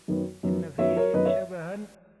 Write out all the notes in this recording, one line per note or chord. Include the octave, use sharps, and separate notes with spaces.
F#2 D#3 F#3 B3
F#2 D#3 F#3 B3
F#2 D#3 F#3 B3 C#5 E5
A#4 C#5
F#2 D#3 F#3 B3 B4 D#5
C#5 E5